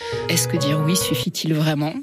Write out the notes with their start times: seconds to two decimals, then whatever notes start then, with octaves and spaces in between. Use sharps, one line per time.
0.01 A#4
0.12 B2 G#4
0.35 B4
0.56 G#3 B3 C#5
0.79 A#4
1.01 B2 B4